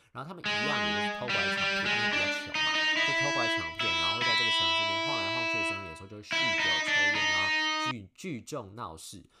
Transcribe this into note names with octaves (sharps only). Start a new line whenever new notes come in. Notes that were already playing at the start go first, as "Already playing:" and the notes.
G#3
G3
G3
G#3
D4
D#4
D#4
E4
E4
E4
E4
D#4
D4
D#4